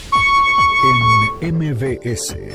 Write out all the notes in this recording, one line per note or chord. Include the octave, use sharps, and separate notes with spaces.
C#6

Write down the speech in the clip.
En MBS